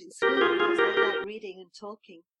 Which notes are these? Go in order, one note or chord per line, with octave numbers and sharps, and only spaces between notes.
G4 A#4
G4
F4 G#4
F4 G#4
G4 A#4
G4 A#4